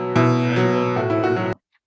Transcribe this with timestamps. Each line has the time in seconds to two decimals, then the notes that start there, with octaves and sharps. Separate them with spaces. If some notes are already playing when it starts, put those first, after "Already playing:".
Already playing: B2 F#3 E4
0.16 B2 E4
0.56 F#3
0.96 A2 F#4
1.10 E4
1.24 F#4
1.36 F#3